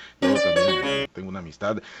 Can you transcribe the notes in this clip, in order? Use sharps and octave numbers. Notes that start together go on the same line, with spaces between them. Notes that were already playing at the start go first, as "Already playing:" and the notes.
C4
D5
C#5
F#4
C#3